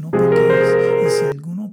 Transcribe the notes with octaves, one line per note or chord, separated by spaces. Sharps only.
C3 F3 G#3 G#4
A#4
C5
G#4
A#4
A#4
G#4